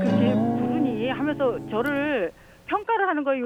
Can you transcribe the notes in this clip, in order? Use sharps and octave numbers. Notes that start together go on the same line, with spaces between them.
D#2 A2 C#3 C4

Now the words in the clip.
그렇게 부르니 하면서 저를 평가를 하는 거예요.